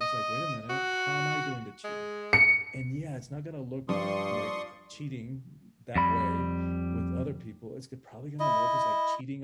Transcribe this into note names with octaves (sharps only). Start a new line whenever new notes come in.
D#5
F#4
G#3
C#7
G2 F3 D5 C6 C#6 D#6
F2 G3 B5
E4 D#5